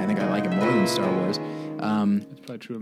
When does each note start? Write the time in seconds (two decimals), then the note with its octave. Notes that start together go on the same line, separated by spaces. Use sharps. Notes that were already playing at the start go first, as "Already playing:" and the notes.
Already playing: D#3 F#3 A#3 E4
0.20 C#3 G#3 D#4
0.51 E5
0.61 A#2 A#3 E4 B4 D#5
1.03 D#3 G#3 C#4